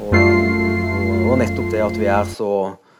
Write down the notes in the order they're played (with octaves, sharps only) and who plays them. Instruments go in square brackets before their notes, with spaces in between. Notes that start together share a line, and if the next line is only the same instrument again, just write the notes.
[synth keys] F#2 A3 F4 C7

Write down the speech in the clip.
Og, og, og, nettopp det at vi er så,